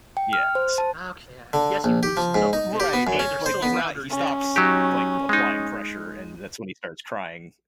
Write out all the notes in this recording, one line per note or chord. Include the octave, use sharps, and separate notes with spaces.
G5
F6
C5
A5
D3
A#1
G4
F3
G#2
D#4
G4
B3
F#2
C#4
C5
B3
C#4
F#3 D#4 G4
G#3 D#4